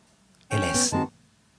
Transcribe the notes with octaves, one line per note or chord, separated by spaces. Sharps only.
C#4 G5
B3
D#3 G#3 C4 F#4 A5